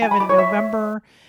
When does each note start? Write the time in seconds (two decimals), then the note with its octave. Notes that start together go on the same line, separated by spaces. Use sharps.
0.02 G#5
0.11 B5
0.20 D5
0.29 C#5
0.38 E5